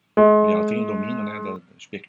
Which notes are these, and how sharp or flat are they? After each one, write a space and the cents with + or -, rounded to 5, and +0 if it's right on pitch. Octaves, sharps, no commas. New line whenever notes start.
G#3 +35